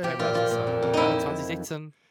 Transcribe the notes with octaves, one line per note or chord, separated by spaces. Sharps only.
F3 G4
A#2 F4
F3 F4
A#2
F2
F2
F3 D#4 E4